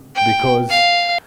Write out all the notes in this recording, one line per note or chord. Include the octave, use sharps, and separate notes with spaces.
G5
F5